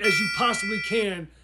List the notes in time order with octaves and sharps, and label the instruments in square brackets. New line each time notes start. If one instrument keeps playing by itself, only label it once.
[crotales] F6 B6 D7 E7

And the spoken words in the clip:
as you possibly can,